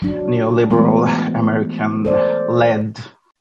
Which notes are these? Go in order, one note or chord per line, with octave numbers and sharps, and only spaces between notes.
F#3 D4
E3 G#3 A3 B3 C4 F4
A4 C5 D5